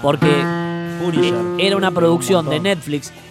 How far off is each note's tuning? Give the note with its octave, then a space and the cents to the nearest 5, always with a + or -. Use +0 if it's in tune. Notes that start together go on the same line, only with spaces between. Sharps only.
F3 -45
F3 +15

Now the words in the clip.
Porque Punisher. eh, era una un producción de. Netflix